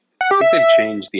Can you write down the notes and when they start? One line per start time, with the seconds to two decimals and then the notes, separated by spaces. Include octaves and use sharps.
0.21 F#5
0.31 G4
0.41 E5